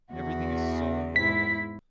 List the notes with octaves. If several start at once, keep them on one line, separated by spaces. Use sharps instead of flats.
E2 F#4
G#2 E4 B6